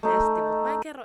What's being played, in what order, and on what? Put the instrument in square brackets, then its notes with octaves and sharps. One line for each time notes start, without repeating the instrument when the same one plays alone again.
[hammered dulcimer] A3 D#4